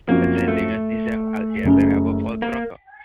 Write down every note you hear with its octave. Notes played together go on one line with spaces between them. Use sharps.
F#2 F3 A#3 C4 F#4
A3
F#1 F#2 C#3
A#3